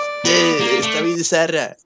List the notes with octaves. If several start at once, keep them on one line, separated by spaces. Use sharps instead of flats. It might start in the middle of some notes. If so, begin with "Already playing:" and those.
Already playing: D5
B3
A#3
A3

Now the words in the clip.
eh, está bien zarra.